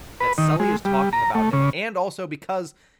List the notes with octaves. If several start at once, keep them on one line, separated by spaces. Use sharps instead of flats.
B4
D#3
G#3
G3
A#5
A3
C#3